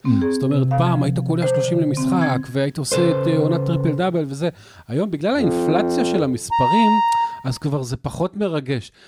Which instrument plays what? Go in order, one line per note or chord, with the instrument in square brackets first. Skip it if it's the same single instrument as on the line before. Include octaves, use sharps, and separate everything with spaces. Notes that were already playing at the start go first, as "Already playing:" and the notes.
[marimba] C4
G#4
C3
F5
F3
C5
D3
C4
G#6
[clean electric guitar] C#3 A4 B4 C5
[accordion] F2
A#5